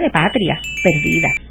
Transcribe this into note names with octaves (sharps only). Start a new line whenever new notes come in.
F#7
E7
D7
E7
E7
D7